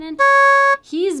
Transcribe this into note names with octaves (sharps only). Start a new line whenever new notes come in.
C#5